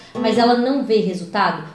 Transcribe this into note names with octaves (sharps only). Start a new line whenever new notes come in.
G2 A3 B3
A3 B3